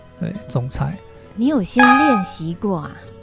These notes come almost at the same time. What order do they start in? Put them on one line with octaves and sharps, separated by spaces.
G#5 D#6 G5